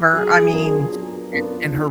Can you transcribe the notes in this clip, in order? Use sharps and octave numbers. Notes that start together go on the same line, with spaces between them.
F#3 G#4
B3 D4 F4 A#4
F#3
B3 D4 F4 A#4
D#3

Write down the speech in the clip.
her. I mean, and her